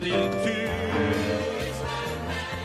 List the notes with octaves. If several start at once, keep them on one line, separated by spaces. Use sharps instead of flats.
G2 C#5 D5 E5
G#2 D3 A#4 C5 G5